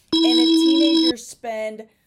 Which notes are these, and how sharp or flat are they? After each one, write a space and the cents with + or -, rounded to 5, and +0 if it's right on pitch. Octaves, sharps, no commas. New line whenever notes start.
E4 -20